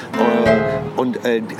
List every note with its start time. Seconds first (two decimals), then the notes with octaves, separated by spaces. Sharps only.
0.13 E3 A3 B3 C4 G5
0.45 D#1 C#3 G#3 G#4 C5 E5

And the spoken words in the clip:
Äh, und äh,